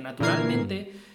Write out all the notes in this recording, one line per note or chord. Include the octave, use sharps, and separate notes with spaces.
A#2 D3 E3 A#4 G#6 C7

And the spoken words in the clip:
Naturalmente.